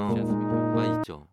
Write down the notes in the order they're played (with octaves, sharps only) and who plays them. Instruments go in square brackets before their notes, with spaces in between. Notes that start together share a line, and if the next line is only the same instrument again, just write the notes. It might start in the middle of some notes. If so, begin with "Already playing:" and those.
Already playing: [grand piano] G#3
A#2
[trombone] D#4
[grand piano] G#3
A#2
A#2